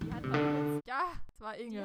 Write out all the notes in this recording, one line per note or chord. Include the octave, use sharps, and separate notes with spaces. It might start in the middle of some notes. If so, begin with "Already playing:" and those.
D#3
D3
C3
D3